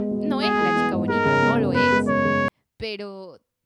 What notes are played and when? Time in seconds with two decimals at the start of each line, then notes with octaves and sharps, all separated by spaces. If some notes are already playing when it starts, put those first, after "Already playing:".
Already playing: G#3 B3
0.11 B2
0.28 B2
0.43 G#3 G#4
0.61 E3
0.76 B3
0.92 G#2
1.09 G#3 A#4
1.25 C#3
1.42 B3
1.60 F#2
1.75 B3 B4
1.92 G#3
2.08 C#3 C#5
2.25 C#3